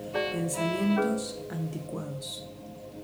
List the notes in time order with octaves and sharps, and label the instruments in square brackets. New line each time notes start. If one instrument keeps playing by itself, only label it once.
[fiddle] F#4 [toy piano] G#4 D5 A5
[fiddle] E4
[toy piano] C#4 G#4 B4